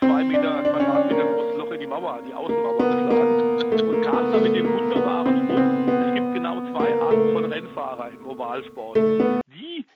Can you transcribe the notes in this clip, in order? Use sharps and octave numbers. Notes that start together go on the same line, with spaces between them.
C4
D4
D4
C#4
D4
A#3
A#3
B3
A#3
A3
A#3
B3
A3
A#3
B3
C4
B3
C4
B3
A#3
A3
A3
B3